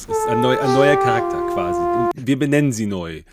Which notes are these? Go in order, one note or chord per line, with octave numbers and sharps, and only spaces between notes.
A4
G4
F4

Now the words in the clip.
Das ist, ist ein, neu, ein, neuer Charakter quasi. Und wir benennen sie neu.